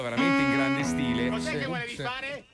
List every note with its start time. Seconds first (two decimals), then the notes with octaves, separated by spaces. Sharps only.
0.16 C#4
0.83 E2